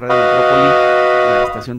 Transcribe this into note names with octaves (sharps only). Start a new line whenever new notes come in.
F#4 B4 D#5 F5